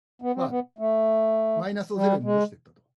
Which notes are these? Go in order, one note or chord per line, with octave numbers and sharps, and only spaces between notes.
B3
C4
B3
A3
G3
G#3